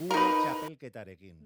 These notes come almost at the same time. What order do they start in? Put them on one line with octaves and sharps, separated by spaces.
A#4 D#4 B4